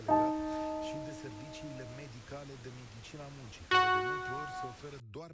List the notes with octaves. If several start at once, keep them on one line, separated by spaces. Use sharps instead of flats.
D#4 A5
F#4 F#5